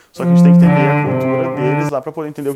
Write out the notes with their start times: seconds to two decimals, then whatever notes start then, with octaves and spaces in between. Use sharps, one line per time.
0.18 F3
0.64 D3
1.10 C3
1.57 D3